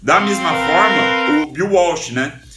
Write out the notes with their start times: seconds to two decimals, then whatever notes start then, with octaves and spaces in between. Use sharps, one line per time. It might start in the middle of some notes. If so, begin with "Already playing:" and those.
0.15 C4 F5 C6
0.52 A#4 B4